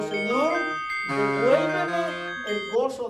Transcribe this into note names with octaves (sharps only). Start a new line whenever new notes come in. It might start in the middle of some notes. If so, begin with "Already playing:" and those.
Already playing: D#3
C#7 G7
D#3 D#6
G6 C7
D#6
G6 C7
C#3 C#6
G6 C7
D#3 C#6
G6 C7
F3 G#6
C7 G7
G#6
C7 G7